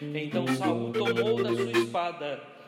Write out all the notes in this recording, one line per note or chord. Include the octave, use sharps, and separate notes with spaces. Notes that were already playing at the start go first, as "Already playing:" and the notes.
Already playing: D3
C3 A3
C4
A#2 D#4
A#2 A4
A#4
A#4
A4
G4
F4
G4
F4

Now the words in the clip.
Então Saul tomou da sua espada